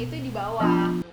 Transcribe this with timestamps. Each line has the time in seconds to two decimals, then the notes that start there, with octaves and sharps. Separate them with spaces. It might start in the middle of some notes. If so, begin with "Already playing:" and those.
Already playing: B2 B3
0.60 F3 B3 D4 F4